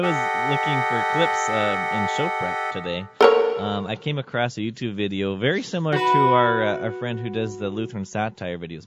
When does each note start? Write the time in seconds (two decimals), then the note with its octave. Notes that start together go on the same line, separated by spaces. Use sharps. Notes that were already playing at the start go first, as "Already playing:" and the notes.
0.02 G4 A4 D#5 F#5
3.21 A4 A#4 C#5
5.92 F#4 B4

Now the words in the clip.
was looking for clips uh, in show prep today. Um, I came across a YouTube video very similar to our uh, our friend who does the Lutheran satire videos,